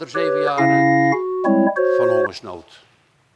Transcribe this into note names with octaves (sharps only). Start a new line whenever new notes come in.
G4 B4 C#5
C#3 C#4 E4 F5 A#6
F#4
G3 G#3 C4 E4 C#5
F#4 C5 C#5